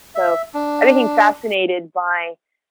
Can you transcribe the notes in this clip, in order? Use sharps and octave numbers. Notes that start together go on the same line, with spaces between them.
E5
D4